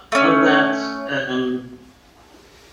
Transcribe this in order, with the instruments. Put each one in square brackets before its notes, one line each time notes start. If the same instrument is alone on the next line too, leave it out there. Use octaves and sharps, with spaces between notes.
[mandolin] A3 C#4